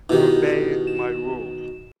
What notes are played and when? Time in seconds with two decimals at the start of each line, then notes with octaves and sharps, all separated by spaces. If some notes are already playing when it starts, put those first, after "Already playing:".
0.10 B2 D#3 E4 G4
0.87 E7